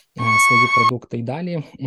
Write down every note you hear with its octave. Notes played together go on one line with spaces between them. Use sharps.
C#6